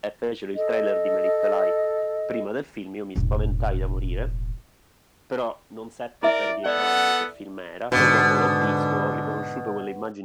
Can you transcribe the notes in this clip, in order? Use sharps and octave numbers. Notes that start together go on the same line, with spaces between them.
A4 D#5
E1 A1
E4 A#4 D5 E5
B3 A4 D5 F#5
G#2 B2 D3